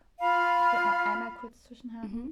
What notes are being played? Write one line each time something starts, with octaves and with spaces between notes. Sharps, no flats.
F4 F5 B5 F6